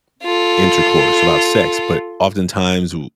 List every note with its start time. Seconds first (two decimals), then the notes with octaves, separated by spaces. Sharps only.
0.24 F4 A4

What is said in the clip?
intercourse, about sex, but oftentimes